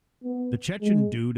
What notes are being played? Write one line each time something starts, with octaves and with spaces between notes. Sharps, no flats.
B3
G#3